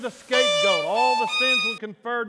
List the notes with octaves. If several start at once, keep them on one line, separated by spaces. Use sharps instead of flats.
D5
A5
D#6